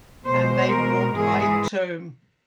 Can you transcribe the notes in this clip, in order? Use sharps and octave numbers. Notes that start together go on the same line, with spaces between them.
B2 G#3 C5
A#4
G#2 E3 G#3 G#4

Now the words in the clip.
and they what I term